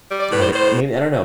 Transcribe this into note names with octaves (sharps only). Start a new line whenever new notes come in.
G3
D5
A2 B4
C5
A2 C5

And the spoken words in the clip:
but it, maybe I don't know.